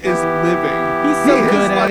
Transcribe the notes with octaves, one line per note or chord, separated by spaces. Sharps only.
E3 B3 E4 G4